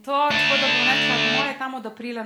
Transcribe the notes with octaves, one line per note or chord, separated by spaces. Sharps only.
A3 D4